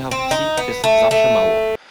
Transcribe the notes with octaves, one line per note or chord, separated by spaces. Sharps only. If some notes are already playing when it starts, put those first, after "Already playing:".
C4
D#4
B3
A3
A3